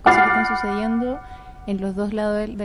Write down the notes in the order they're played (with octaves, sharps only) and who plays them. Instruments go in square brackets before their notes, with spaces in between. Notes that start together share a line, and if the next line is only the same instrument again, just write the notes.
[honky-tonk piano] F#5 B5 D6 F6 A6 C7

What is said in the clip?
cosas que estén sucediendo en los dos lados de,